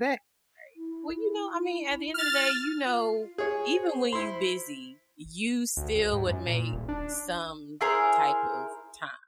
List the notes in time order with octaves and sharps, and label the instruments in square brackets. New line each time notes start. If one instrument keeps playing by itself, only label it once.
[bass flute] E4
[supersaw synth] F6 A6
[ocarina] F4
[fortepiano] G#4 C#5
[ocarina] C5
[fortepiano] E4 C6
[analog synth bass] D2
D2
G#2
F#2
A#2
D#1
D4
[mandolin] E4 G#4 A#4 C5